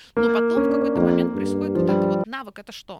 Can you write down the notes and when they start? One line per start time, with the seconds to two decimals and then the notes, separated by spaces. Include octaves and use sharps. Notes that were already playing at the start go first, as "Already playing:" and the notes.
0.17 A#3
0.57 C#4
0.70 D4
0.82 C#4
0.96 F2 A#3
1.35 G2
1.75 F3
1.89 G3